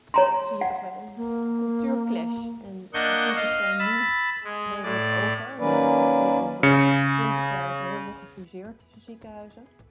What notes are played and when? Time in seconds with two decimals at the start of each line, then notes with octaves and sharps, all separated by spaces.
0.14 C#5 A#5 C6
0.61 F#5
1.16 A#3
2.94 A#3 D4 D#5 F#5 C#6 G6
3.36 D#5 F5
3.79 B5 E6 A6
4.44 G#3
4.83 A2 D5
5.60 D#3 F#3 A#3 C#4 B4 D5
6.63 C#3 C#7